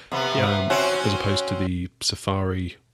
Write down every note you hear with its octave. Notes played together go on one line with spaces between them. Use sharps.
C3 B3
C4 C#4 F#4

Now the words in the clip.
Yeah. Um, as opposed to the Safari